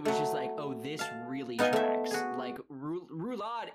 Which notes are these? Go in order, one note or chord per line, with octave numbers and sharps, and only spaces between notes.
F#3 A3
F5 A5
B3 D#4 F4 D#5 G#5
A3 E5
F#4 G#4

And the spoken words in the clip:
was just like, "Oh, this really tracks." Like Rulad